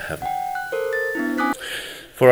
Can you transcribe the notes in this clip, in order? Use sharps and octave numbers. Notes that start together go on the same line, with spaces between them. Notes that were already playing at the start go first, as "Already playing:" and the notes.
F#5 G5
F#6
A4 A#4 C5
A6
B3 D4 E4
C#4 G#5 D6 D#6 F#6 B6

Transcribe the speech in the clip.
heaven. For